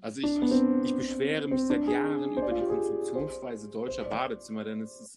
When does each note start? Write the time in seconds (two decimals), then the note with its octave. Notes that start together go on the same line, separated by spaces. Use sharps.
0.24 D4
0.42 B3
0.51 C4
1.51 C4
1.70 D4
1.88 G#4
2.37 C5
2.42 D5
2.51 F4
2.61 G4
2.70 G#4
3.15 C5
3.88 C5
4.06 D5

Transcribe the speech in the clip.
also ich, ich, ich beschwere mich seit Jahren über die Konstruktionsweise deutscher Badezimmer, denn es ist